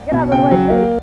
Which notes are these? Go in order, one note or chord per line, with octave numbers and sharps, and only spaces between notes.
B2
C#3 G5
F#3
A#3